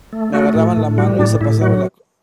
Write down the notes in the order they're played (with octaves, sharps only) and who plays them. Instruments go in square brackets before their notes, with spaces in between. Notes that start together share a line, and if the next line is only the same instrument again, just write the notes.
[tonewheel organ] A3
A3 F#4
A2
A2
G3 F#4
A2 D4
A2 E4
F#3 F#4